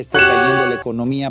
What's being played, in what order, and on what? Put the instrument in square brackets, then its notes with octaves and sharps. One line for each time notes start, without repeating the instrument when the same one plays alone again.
[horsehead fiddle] F#4 G4 [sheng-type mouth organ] C#5 F#5 [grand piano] F#6 E7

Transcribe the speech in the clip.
esté cayendo la economía,